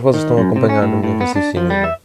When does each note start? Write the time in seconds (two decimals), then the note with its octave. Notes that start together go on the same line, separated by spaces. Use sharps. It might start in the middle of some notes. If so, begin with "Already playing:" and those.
0.14 D#3
0.37 F#2
0.56 C3
0.69 C#4
0.82 A2
1.04 A2
1.21 B3
1.36 D4
1.57 F3
1.70 G3
1.84 E5